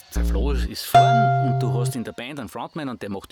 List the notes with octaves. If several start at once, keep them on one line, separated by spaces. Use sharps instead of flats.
A#1
C3 F5